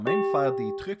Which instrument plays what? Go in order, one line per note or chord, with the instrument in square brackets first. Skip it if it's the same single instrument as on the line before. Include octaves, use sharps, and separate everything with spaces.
[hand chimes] G4